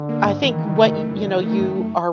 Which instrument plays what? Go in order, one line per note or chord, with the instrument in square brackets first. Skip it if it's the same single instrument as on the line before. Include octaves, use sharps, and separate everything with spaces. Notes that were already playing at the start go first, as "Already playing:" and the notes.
Already playing: [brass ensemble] D3
[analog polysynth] A#3
G#2
[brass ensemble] D#3 [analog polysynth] E3
[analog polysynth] C#3
A3
F#2
[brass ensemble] D3 [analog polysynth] E3
[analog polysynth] C#3
[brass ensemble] D#3 [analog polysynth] A3
[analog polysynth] F#2
A3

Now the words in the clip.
I think what you know you are